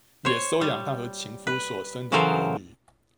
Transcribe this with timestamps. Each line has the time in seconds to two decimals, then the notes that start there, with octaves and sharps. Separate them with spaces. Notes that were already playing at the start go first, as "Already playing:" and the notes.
0.25 C5 C#5
0.61 G3
1.47 B4
2.12 C#3 E3 F#3 A4 A#4 C5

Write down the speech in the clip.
也收养他和情夫所生的儿女。